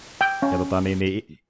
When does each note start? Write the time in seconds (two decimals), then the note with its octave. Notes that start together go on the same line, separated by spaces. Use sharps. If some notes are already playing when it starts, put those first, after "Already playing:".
0.21 G5
0.42 C#4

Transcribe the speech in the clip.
ja tota, niin, niin...